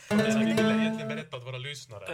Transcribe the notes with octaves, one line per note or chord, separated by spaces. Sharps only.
G#3
A3
A3